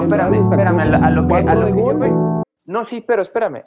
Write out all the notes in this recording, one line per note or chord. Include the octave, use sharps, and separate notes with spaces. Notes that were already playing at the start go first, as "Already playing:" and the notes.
Already playing: F#2 D3 C4
A2 F#3 A3
E2 D3 F#3 B3
B2 F#3 B3 E4 G4
E3 A3 D4 F#4 A4